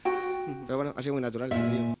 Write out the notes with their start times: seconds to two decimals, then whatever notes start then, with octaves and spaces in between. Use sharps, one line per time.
0.05 F#4 G5
1.51 A#2 C5 E5 G#5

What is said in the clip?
Pero bueno, ha sido muy natural, ya te digo.